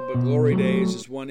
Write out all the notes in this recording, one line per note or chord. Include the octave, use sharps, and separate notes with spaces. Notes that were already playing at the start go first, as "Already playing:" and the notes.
Already playing: C5
B2
F#3 A3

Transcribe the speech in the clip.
But Glory Days is one.